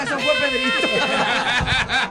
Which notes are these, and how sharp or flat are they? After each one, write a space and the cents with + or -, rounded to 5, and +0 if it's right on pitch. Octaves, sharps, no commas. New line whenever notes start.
C5 +0 E5 +10